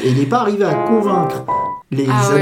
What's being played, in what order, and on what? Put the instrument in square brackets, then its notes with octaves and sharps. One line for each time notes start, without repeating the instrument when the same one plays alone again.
[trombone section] A2 G#3 F4
C2 C4 G4
[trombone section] D2 G2 C3 [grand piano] B5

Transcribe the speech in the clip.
Et il n'est pas arrivé à convaincre les Ah ouais.